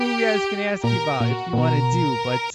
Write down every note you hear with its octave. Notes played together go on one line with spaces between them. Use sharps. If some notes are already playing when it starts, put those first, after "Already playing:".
Already playing: G4
A#2 A#4
A#2 F#4
A#2
B2 A#4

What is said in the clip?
movie I was gonna ask you about if you want to do, but